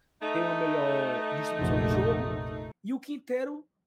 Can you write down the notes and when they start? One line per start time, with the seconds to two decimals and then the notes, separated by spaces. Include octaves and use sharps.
0.21 A3 D#4
1.59 F1 A#1